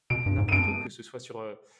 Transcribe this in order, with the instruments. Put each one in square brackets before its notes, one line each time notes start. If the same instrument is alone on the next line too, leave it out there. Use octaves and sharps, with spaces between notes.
[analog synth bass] B2 [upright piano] D7
[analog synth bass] G2
G#2
[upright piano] D#7
[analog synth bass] G2 [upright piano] D7